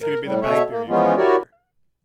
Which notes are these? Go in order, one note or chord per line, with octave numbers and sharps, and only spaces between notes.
A#4
A2 G3
B2 A3 C#5 E5
A#3
E3 F3 G#3 B3 C#4 F4
E4 F#4 G4 A#4 C#5 D5